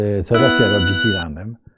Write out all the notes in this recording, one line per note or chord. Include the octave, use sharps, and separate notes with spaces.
B3 E4 F#6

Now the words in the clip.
co Rosja robi z Iranem,